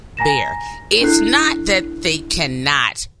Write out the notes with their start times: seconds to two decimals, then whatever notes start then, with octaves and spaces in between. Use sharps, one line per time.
0.17 G#5 A#5 A#6 E7
1.01 D4 E4 A4 F#6 C7